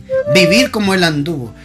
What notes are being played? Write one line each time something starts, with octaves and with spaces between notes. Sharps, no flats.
C5
D5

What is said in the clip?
vivir como Él anduvo.